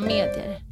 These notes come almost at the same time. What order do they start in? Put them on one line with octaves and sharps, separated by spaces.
C5 E5 D5